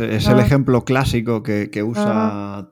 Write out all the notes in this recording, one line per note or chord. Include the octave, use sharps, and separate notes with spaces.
G#3
G#3
A3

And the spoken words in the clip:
el ejemplo clásico que, usa